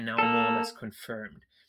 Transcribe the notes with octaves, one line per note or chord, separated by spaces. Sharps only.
A#3 A4